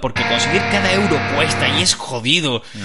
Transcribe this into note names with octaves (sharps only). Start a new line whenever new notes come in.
G2 A#3